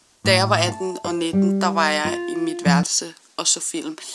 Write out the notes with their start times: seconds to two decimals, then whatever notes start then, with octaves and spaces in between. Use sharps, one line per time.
0.24 A2
0.68 A5
1.04 C5
1.33 G3
2.05 F4
2.66 F3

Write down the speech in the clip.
Da jeg var 18 og 19, der var jeg i mit værelse og så film.